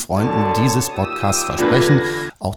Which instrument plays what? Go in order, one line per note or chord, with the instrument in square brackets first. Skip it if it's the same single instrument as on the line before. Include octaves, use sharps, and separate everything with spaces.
[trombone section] F#2 B2 D3 [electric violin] C#5 A5
[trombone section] D#2 A#2 G4 [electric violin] D#6 E6
[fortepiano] E2 D3 B4 [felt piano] F4 [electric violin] G#6 A#6